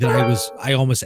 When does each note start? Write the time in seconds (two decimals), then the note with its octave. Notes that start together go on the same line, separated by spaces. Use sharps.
0.04 A#4
0.09 A4
0.14 C#5
0.20 G5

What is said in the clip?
that I was I almost